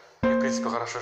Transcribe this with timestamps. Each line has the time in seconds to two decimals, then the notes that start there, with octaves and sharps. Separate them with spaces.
0.23 A#3 C5